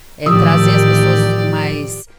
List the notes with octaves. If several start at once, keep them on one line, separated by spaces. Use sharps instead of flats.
A1 D#3 F3 G4 D5 D#6 E6